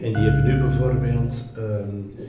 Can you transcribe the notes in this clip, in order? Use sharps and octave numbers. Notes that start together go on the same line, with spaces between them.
B1 C#3 F5 F#6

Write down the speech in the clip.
En die hebben nu bijvoorbeeld, ehm,